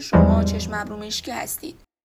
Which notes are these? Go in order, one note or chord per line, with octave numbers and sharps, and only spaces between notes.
E2 G#2 E3 F3 G3 G#3